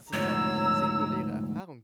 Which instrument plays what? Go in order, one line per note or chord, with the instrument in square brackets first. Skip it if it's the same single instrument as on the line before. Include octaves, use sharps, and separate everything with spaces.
[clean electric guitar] D2 G#2 F3 [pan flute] C#5 [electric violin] A#5 E6